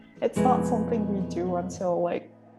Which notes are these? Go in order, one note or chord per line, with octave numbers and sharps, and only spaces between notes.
F2 B2 G#3 A3 E4 B4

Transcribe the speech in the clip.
It's not something we do until like